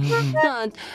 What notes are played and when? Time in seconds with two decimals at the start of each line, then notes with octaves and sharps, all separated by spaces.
0.09 A#4
0.34 D#5 A#5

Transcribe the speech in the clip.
嗯、那